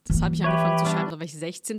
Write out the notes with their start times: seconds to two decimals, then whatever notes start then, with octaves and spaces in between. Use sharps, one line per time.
0.10 E3 A#3
0.44 G4 B4 C#5 E5
0.85 G3 B3 D4